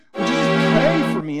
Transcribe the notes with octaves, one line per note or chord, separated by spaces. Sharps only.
E3 A#3 C#4 E4 G4 C#5